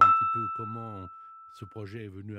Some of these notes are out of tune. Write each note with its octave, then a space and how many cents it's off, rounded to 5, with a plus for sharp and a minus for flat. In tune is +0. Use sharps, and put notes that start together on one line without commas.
E6 +5